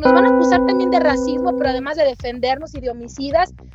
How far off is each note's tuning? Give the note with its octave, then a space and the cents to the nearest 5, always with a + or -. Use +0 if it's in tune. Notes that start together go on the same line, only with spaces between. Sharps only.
C4 +0 B4 +0